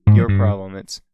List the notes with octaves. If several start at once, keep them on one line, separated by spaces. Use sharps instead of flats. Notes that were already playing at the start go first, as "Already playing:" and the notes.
G#2
F3
G2